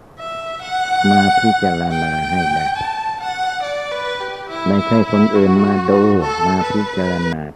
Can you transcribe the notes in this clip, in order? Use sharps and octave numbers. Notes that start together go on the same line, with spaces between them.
E5
F#5
G5
A5
F#5
D5
B4
G4
E4
E4
E4
F#4
A4
B4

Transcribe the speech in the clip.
มาพิจารณาให้ได้ไม่ใช่คนอื่นมาดูมาพิจารณา